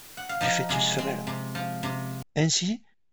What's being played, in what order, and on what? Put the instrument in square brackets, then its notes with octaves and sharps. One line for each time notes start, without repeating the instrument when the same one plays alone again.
[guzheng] F#5
F5
F3 D#4 D#5
C3 G#3 G#4
C4
C3
F3
C3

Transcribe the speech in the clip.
du fœtus femelle. Ainsi,